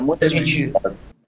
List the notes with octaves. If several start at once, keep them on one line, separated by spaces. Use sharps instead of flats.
C3 D#3 E3 D4